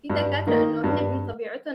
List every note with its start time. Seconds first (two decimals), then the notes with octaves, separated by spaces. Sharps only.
0.10 G2
0.47 D#3 A#3 D#4
0.84 G2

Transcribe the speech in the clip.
في دكاترة إنه هن من طبيعتهم